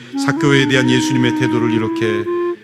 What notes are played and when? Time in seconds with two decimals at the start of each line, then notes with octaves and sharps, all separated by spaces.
0.14 C#4
0.37 E4
0.60 D4
0.74 D4
0.84 D#4
1.79 E4
2.02 F4
2.25 F4